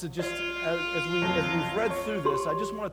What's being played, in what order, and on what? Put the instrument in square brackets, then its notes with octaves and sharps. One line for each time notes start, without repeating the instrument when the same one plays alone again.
[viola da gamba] F4 [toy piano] D5
[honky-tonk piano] F2 F3 F#3
C#5
[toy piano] G4 C6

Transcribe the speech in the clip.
to just, as, we, as we've read through this, I just want